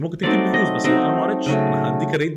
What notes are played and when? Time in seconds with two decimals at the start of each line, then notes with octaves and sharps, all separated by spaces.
0.23 F#3 A3 C4 D#4 D5
0.54 D#5
0.84 F#3 A3 C4 D#4 D#5
1.46 C#3 F#3 A3